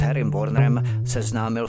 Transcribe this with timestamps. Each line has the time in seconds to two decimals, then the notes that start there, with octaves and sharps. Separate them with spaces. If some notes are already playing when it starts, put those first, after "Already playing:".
Already playing: D3
0.58 C#3
0.74 B2
0.89 A2
1.03 B2
1.16 A2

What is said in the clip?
Harrym Warnerem seznámil